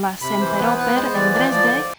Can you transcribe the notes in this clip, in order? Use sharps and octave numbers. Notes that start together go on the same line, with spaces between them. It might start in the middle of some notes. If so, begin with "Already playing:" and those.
C3 B5
E3 C5
B3 B4
B3 B4
G#3 C5
E3 D5
F3 D5
C5
F3 D5
D3